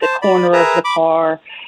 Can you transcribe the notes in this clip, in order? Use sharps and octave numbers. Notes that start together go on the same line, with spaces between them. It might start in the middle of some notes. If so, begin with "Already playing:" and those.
C5 A5
D5 B5
G#4 A#4 B4 E5 A#5
B5 D6